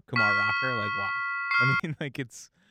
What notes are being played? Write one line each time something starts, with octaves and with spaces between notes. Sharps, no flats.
C#6 F6 B6
C#6 F6 C7